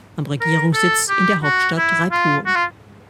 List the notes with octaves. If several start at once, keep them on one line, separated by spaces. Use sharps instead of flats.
A#4
A4
G4
F#4
E4
F4
F#4
F4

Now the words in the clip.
am Regierungssitz in der Hauptstadt Raipur.